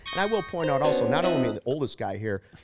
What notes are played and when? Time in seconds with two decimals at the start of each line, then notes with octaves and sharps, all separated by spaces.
0.06 C#6 D#6 G6 A#6 C#7
0.60 C5 A#5
0.84 B3 C#4 D4 F#4 C5 C#5
1.22 F3 C4 D#4 E5 D#6 F#6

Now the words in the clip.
And I will point out also, not only am I the oldest guy here,